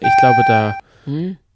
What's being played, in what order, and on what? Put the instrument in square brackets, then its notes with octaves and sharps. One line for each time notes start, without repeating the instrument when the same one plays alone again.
[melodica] G5